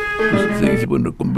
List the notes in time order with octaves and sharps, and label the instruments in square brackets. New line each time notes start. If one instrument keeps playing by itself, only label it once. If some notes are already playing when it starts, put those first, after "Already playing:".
Already playing: [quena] G#4
[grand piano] A3
G3
G#3
[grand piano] G3 [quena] A4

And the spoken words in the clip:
entonces se dice, bueno,